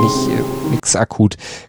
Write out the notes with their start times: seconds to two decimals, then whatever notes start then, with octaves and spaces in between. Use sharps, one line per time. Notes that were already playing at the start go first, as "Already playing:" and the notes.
Already playing: C3 G#3 D#4 C6
0.15 C3
0.40 C3
0.64 D#3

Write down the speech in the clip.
nicht äh, nichts akut.